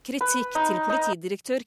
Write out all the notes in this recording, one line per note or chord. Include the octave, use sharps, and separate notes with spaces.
B4
D#4
D#4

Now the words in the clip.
kritikk til politidirektør